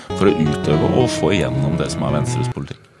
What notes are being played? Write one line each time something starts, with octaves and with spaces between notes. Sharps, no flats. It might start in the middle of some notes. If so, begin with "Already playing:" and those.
F#2 G#4
F#2 G#4
F#2 F#4
D#3
E4
F#2
E2 D#4
C#3
E2
C#3
E3
E2
B2
B2